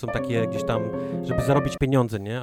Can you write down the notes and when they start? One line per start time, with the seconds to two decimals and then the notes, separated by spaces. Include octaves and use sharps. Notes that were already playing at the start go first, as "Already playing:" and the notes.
0.08 D5
0.18 C3 C#5
0.36 F3 C#5
0.55 G#3 C#5
0.75 F3 C5
0.93 C3 C#5
1.12 F3
1.31 F3 D#5
1.38 D5
1.46 C#5
1.50 F3 D5